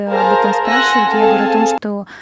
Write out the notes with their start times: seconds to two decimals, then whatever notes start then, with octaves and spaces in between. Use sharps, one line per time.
0.10 G#4 A#4 C5 F5 A5 A#5
0.66 F#5 G#5 C6 E6 F#6 A#6
1.06 C4 G#4 A4 F5 A5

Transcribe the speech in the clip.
э, об этом спрашивают. Я говорю о том, что